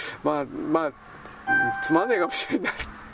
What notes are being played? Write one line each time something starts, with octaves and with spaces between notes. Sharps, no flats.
G5 C6 G6